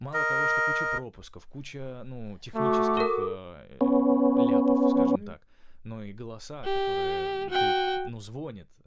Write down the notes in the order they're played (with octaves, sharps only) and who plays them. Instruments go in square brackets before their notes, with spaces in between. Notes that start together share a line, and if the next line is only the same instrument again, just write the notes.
[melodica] A#4 D#5
[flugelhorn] A3 [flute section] F#4 D6
[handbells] A4 A#4
[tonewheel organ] B3 C#4
[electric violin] G4
F#4 G5